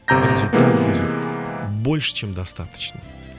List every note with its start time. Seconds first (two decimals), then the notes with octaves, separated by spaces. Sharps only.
0.08 G1 C3 A#5 G6 A#6
0.53 C3 E3 G#3 A#3 B3